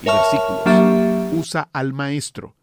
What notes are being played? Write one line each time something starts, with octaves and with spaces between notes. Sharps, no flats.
A#4 C#5 E5 A5 C#6 F6
F#3 A#3 D4 G4 E5